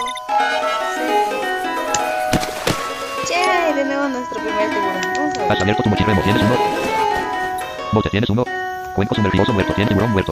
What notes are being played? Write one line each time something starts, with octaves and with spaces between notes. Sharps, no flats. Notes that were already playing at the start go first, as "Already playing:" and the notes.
Already playing: D#5 F#5
E5 G#5
D#5 F#5
D#5 F#5
C#5 E5
F#4
D#4
G#4
C5
F#4
E4
C5 D#5
E5 G#5
D#5 F#5
C#5 E5
C#5 E5
C#5 E5
C#5
C5
G#4
F#4
E4
D#4
E4
D#4
E4
D#4
E4
F#4
F#4
G#4
F#4
G#4
F#4
D#4
E4
F#4
E4
D#4
E4
G#4
C5
C5
A4
G#4
F#4
E4
F#4
C5 D#5
C#5
F#4
E4
E4
C5
D#4
E4
D#4
E4